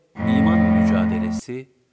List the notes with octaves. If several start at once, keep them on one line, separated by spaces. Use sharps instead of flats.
F2 A2